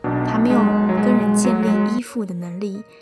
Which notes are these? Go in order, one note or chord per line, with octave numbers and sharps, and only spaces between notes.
B1 B2 D4
G#3
F#3
G#3
G#3
F#3
F#3
G#3